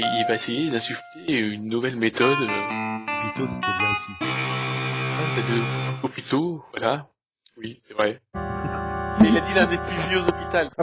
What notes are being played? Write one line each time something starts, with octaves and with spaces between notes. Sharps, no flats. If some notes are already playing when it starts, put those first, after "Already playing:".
F5
F4
D4
A2
D4
B1
F#4
G#4
C3 E4
A1 D#2 G3 F4 G4 C#5 D5 F#5